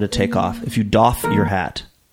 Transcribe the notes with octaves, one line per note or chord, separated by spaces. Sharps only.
A#3 B4
E3 A#3 A#4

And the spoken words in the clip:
to take off? If you doff your hat,